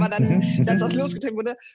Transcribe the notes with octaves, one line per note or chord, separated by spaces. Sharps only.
B2 D#3 F3 A3 B3
F3 F4 G#6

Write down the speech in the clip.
war dann mhm. das, was losgetrieben wurde,